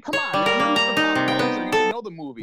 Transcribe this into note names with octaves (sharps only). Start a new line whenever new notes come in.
C#5
G3
A#4
A#3
A#5
D#4
C3
G5
B3
A4